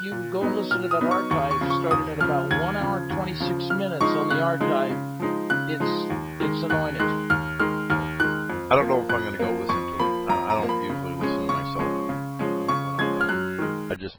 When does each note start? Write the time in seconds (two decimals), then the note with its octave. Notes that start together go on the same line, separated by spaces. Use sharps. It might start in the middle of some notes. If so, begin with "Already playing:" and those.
Already playing: F#6
0.12 A#2
0.41 F#3 B3 D#4
0.71 A#2 F6
0.91 D#6
1.01 F#3 B3 D#4
1.11 C#6
1.31 D#2 C#6
1.51 C#6
1.61 C#3 F3
1.70 C#6
1.91 D#2 D#6
2.21 C#3 F3 F6
2.51 D#2 G#6
2.81 C#3 F3
3.11 D#2
3.40 C#3 F3
3.70 C#3 F6
4.00 F3 G#3 D#4 C#6
4.30 C#3 F#6
4.60 F3 G#3 D#4
4.90 C#3
5.20 F3 G#3 D#4
5.50 C#3 F#6
5.80 F3 G#3 D#4
6.10 D#2
6.40 D#3 G#3
6.70 D#2 F#6
6.99 D#3 G#3 F#6
7.30 D#2 F6
7.60 D#3 G#3 F6
7.90 D#2 F6
8.20 D#3 G#3 F#6
8.50 F2
8.80 F3 A#3
9.09 F2 F#6
9.39 F3 A#3
9.69 F2 C#6
9.99 F3 A#3 B5
10.29 F2 A#5
10.50 A#5
10.59 F3 A#3
10.69 B5
10.90 C#3
11.19 F3 G#3 C#4
11.49 C#3 C#6
11.79 F3 G#3 C#4
12.09 C#3
12.39 F3 G#3 C#4
12.68 C#3 C#6
12.98 F3 G#3 C#4 G#6
13.21 F6
13.29 F#2 F#6
13.59 D#3 G#3